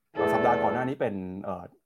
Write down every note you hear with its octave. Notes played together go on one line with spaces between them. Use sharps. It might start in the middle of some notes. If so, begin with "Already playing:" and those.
E2 A3 A4